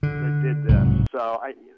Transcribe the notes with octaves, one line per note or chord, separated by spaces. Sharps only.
D3
C2 G#2 F#3